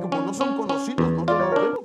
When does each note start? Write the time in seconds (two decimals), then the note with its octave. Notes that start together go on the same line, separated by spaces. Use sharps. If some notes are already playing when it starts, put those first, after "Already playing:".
Already playing: F3 D5
0.12 C#4
0.41 C#4
0.69 C#4
0.98 E2
1.28 F4 D5
1.40 C#5
1.52 D4 A#4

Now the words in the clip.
como no son conocidos, nosotros no los vemos,